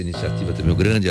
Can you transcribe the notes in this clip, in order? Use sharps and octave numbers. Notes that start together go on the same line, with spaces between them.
A1
F2 G#2 D3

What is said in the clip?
iniciativa também, o grande